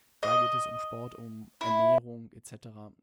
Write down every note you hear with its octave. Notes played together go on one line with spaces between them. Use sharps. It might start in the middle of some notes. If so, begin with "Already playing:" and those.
D#5
E4